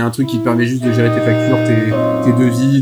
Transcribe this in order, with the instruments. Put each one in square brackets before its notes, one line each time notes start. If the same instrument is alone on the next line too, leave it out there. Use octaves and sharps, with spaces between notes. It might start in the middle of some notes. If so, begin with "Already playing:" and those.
[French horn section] E4
[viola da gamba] A#2 D#4 [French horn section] G4 D#5
[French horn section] F#2 F4 [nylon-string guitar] C4 C#5 D#5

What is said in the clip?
un truc qui te permet juste de gérer tes factures, tes, tes devis,